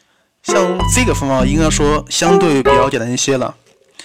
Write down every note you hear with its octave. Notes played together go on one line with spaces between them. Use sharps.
F4 A4 B4
G1 E3 B5
E1 G3
G#3 G4 G5
A1 G#4 C#5 B5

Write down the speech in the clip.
像这个方法应该说相对比较简单一些了。